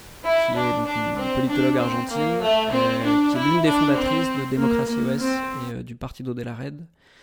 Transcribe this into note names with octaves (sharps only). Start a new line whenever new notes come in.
E4
D4
D4
C4
D4
C4
A#3
A3
C4
D4
E4
D4
C4
A#3
A#3
C4